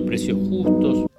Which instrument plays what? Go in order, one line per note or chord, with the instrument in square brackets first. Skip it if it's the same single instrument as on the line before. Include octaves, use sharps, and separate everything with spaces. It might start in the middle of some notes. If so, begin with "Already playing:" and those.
Already playing: [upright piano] G2 F#3 B3 D#4
G2
F#3 B3 D#4